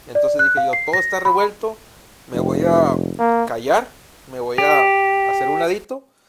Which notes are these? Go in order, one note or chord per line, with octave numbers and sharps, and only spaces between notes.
D5
F#6
F5
C7
A#6
B5
F1
A#3
G4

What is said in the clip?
Entonces dije yo, todo está revuelto, me voy a callar, me voy a hacer un ladito,